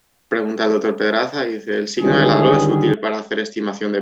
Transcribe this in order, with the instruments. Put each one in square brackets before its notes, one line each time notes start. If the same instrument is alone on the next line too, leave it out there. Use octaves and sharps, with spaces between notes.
[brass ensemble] C#2 G#4 [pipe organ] D3 D#3 G3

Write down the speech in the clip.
Pregunta el doctor Pedraza, dice, ¿el signo del halo es útil para hacer estimación de